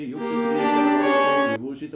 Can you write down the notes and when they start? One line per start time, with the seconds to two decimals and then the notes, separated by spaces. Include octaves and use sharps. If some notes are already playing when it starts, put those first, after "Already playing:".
0.15 A#3 G4
0.54 D4 G4
0.98 C#4 C#5